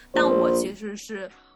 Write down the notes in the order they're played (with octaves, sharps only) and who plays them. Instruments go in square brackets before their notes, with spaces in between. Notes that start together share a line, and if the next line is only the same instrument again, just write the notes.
[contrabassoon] A#1 [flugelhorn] C5